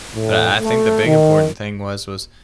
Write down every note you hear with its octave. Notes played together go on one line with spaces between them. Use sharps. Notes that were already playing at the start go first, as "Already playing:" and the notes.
A2
A3
D#3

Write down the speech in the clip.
But I I think the big important thing was was